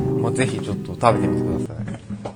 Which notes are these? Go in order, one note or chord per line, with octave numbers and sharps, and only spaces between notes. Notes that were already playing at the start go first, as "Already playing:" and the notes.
Already playing: C3 D#3 F#3 G4
B2 G3 B3 D#4